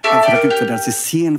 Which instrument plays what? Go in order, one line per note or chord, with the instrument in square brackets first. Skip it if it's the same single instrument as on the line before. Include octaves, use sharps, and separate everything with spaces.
[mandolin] A4 C#6 D6 [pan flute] E5
[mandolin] D5 G5
[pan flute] A#4
[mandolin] G4